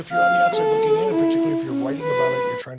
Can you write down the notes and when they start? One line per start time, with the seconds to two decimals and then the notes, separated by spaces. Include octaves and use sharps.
0.13 F5
0.56 A4
1.14 E4
1.68 C#4
2.03 B4